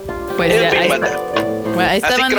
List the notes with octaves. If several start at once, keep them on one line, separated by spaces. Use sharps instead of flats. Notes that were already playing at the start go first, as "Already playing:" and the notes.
Already playing: G3 G4
D4 F4
G4
F3
A4
F3 C5
B3 D5
A2 D5
A2 C5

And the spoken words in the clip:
Pues en ya, fin, ahí banda. está. Bueno, ahí está, Así banda.